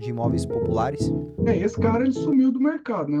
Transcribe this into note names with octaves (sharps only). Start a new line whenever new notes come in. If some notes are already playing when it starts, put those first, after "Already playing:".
Already playing: G#4
F1 E2 C3 E3
A#4
E2 C3 F3 A4
D2 C3 E3
F#1 E2 B2 F#3 A#4
G1 F#2 C#3
C#3 E3 A4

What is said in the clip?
de imóveis populares? É, esse cara ele sumiu do mercado, né?